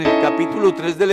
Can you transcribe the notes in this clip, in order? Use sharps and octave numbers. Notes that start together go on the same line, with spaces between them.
C#4 D#4 E4 A4 D#5